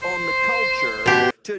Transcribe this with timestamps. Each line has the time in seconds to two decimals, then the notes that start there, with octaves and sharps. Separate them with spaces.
0.03 C5
1.06 B2 G4